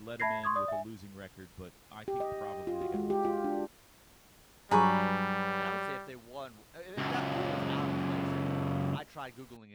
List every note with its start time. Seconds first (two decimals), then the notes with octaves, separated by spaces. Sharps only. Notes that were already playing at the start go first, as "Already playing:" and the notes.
0.20 E5 A5 B5 G#6 A#6 C7
0.44 C6 C#6 D#6 G#6
0.56 D5 D#6
0.68 E5 G#5
2.08 G4
2.20 D#5
2.67 F4
2.81 F#4
2.94 G#3
3.10 G4
3.25 F4
3.44 D4
4.71 G2 F#3 G3 G#4 B4 A#5 C#6
6.97 C#2 F#2